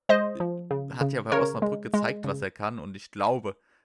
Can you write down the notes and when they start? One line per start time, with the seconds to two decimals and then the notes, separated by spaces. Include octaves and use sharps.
0.09 G#3 C5 D#5
0.40 F3
0.71 C#3
1.01 C#3
1.32 C#3 A#4 C#5
1.62 G#3
1.94 G#3
2.24 C#3